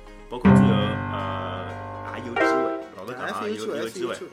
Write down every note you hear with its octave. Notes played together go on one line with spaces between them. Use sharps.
G1 C3 G3
E4 G4 A#4 C5